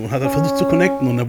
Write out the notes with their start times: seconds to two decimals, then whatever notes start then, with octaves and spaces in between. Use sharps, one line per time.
0.24 C#4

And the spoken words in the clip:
und hat halt versucht zu connecten. Und er